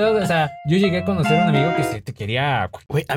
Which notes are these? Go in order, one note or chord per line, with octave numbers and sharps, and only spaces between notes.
F5
F#2 E5
G#3 F5 F#5 A5
D#4 F#4 F5
E4 G#4 B4